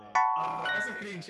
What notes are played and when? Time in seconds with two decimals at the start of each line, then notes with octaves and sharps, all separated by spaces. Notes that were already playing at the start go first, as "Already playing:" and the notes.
0.15 F#5 A5 B5 C#6
0.65 F#6 A#6